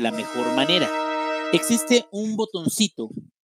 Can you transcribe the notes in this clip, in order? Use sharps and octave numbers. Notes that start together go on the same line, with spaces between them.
D#4 A#4 E5